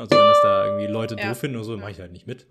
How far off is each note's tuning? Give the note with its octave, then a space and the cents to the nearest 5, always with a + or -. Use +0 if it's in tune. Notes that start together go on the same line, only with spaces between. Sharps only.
D5 +0